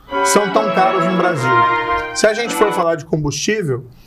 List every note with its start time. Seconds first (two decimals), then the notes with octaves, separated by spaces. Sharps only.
0.11 C#4 G4 F#5 B5
0.56 E3 A#3 E4 C#5 E5
1.36 D#4 F4 A#4 A#5 C6
1.92 G5
2.44 D4 E4 B4 F#5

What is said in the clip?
são tão caros no Brasil. Se a gente for falar de combustível,